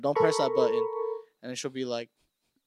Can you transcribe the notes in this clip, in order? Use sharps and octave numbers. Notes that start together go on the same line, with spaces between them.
A4 A#4 A#5 B5 C#6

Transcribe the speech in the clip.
Don't press that button." And she'll be like,